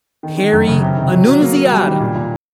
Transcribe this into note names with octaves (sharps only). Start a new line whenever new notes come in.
D#3
D#3
F#2
C#3
C3
D#3
F#3
F#3
A#3
A#3
G3
D#3
A#2
A#2